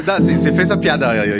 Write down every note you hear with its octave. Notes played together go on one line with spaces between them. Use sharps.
F2 C3 E3 A3